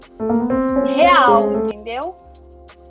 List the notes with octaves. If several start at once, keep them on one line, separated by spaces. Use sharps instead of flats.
A3
A#3
B3
C4
C#4
C#4
G#3
A3